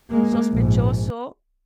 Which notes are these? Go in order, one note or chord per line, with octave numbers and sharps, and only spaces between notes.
G#3 A#3
A#1 G#2